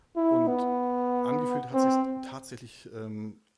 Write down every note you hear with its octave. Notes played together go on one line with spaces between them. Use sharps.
E4
B3
C4